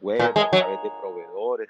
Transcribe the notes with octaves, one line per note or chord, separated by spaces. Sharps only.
A#2
G#3
F#3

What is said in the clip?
web, a través de proveedores,